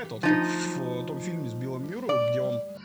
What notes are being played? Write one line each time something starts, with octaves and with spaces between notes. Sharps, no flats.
F3 D#4
D5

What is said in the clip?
Это вот как в э, том фильме с Биллом Мюррею, где он